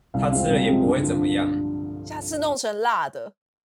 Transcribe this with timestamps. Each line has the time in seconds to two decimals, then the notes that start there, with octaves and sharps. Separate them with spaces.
0.14 C2 F5
0.32 C3 F3 G#3 C4 F5
0.50 C2
0.68 C3 F3 G#3 C4
0.86 G2
1.04 D3 F3